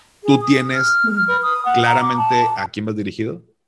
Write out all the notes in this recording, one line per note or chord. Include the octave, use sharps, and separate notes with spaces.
G#4
D#6
F6
B4
D#6
F#5
A#5
D6
A5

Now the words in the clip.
tú tienes claramente a quién vas dirigido,